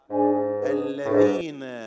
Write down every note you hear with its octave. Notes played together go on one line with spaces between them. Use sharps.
G#2 D4 G#4 D5 G#5
D4 G#4 B4
A2 D4 G#4 B4
G#2